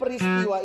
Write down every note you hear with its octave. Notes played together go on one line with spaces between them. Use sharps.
F#3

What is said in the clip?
peristiwa